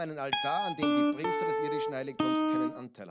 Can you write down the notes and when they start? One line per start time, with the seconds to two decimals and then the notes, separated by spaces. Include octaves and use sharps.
0.33 G#5
0.83 D4
1.24 A4
2.20 D#4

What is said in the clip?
einen Altar, an dem die Priester des irdischen Heiligtums keinen Anteil